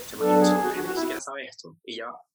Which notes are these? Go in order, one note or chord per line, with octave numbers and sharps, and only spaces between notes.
F#3 B3 D4 A4
G#4
F#4
F#4
F#4
E4